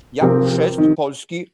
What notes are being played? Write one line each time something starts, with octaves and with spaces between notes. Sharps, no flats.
C3 F3 C4 G4 A#4
D#3